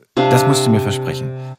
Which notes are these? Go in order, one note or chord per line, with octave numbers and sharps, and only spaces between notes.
C3 D4 F5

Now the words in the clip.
das musst du mir versprechen.